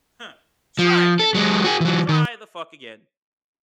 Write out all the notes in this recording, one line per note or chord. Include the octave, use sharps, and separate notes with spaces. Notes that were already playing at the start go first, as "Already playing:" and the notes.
F3
A4
F#3 G#3
F#4 G#4
E3 F#3
D#3